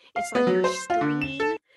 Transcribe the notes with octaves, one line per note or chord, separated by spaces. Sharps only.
F5
B3
F#3
C5
F4
D3
E7
A4